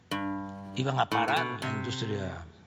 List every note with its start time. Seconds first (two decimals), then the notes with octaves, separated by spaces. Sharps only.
0.11 G2
1.12 A2
1.28 A2
1.36 B2
1.62 C3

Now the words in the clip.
iban a parar la industria